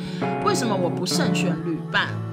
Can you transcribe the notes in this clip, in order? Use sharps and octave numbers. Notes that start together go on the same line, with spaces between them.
C3 F#3 G#4 F5 G#5
D3 F3